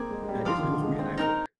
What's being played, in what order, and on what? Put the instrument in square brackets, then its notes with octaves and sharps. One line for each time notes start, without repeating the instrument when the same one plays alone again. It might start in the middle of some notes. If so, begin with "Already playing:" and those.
Already playing: [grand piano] A#3 C4 [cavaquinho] G#4 D5 G#5
[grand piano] G#3
G#3
G3
[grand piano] F3 [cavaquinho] D5 F5 C6
[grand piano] D#3
D3
G#3
C4
[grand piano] C4 [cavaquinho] D#4 G4 A#4